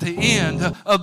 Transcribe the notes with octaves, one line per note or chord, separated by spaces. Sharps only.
E2 C#3 G#3 C4 F#4